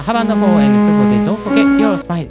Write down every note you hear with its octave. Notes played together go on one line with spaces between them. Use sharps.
G#3
C#4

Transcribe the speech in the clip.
Have a wonderful and fruitful day. Don't forget your smile.